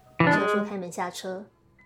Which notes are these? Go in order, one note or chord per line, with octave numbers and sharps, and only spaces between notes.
E3
D4
G#3